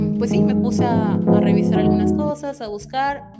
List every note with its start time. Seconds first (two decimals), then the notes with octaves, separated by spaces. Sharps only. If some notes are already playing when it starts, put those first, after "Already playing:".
Already playing: F#2 D#3 G#3
0.30 F#2 D#3 G#3
0.79 G#2 F3 G#3 B3
1.27 G#2 F3 G#3 B3
1.75 F2 D#3 G#3 D#4 F#4